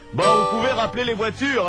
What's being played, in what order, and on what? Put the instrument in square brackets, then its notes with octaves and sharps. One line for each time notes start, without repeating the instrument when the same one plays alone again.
[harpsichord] D4 G4 B4 B5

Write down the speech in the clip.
Bon, vous pouvez rappeler les voitures.